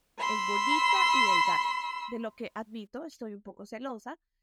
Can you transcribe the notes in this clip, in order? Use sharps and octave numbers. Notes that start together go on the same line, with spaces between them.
B5 C6 E6